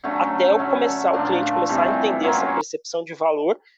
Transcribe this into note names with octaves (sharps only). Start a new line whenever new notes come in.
D3 F#3 A3 C#4
D3 F#3 A3 C#4
A#2 F3 A3 D4
C3 E3 G3
F#3 A#3 C#4 F4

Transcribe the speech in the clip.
até o começar o cliente começar a entender essa percepção de valor